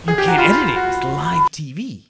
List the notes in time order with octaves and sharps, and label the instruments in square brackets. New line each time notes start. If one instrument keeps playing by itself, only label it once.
[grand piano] G#4
G4
[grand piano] F#4 [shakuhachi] A#5
[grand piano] F4 [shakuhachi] B5
[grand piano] F#4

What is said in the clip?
You can't edit it. It's live TV.